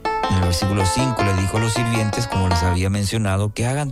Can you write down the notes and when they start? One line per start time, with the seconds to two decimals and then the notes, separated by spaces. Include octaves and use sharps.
0.05 A4
0.23 C4
0.42 C4
0.62 C4
0.80 A4
0.99 E4
1.19 F4
1.38 F4
1.56 A#4
1.76 F4
1.95 C#4
2.13 C#4
2.32 A#3
2.51 A#3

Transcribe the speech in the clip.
En el versículo 5 le dijo a los sirvientes, como les había mencionado, que hagan